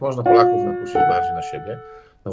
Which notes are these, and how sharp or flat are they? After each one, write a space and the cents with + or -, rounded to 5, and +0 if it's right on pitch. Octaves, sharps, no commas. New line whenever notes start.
F4 +40 C#5 +30
A4 -5 F#5 +0